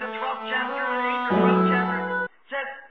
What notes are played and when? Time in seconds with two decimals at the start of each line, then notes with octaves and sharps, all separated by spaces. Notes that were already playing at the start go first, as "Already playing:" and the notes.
Already playing: A3
0.38 A3
0.53 B3
0.69 C#4
0.84 B3
1.30 F#2 F#3 A3 B3
1.52 E4
1.75 A4
1.86 B4
1.98 B4
2.09 B4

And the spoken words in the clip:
the 12th chapter, 8th or 12th chapter, said,